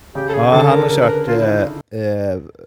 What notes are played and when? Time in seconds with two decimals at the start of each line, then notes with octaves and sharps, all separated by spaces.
0.15 C#3 G4
0.29 A4
0.33 G#4
0.52 D3 A4
0.70 A#4
0.90 A#4
1.01 B4
1.08 A#4
1.27 F4
1.39 E4
1.51 D#4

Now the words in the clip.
ja, han har kört eh, eh,